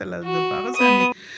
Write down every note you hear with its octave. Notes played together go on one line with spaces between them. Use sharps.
F#4
B3 D#6